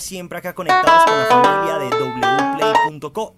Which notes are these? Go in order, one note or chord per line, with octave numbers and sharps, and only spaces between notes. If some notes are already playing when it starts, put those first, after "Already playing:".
F#4
E4
A3
B3
G3
A4
G4
C#4
A3
A#5